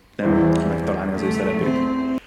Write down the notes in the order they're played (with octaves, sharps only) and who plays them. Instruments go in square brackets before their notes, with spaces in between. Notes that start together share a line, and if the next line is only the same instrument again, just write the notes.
[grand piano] E2 E3 C4 E4 C5 [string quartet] G3
[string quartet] A3
C4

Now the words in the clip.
nem megtalálni az ő szerepét.